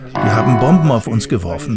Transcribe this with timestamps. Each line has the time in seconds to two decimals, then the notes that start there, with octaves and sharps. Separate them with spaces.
0.15 G1 E4 F#4 F#5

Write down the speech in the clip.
Die haben Bomben auf uns geworfen.